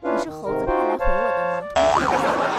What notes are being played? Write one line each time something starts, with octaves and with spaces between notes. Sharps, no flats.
C#4 D4 E4 F4 B4 F5
D#3
G#2 C3 D#3 A#4
D#4 F4 F#4 C5 G5
C5 C#5 F5 A5
D5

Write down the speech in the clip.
你是猴子派来回我的吗？